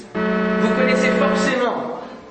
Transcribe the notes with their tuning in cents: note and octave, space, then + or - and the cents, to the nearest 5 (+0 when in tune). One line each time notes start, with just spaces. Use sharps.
F#3 +10 A3 -30 E4 -40